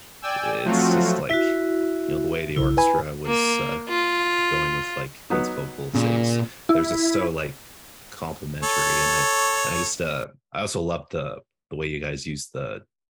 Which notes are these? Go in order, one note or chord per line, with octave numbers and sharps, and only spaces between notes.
D5 G5 G#5 E6
F3 F#3 A3 C4 F4 F#4
E4 F#4 E5 B6
B1 C#3 E4
B4 G#5 B5
A#3
F4
F#3 B3 D#4
A#2 C#3
E4
A4 C#5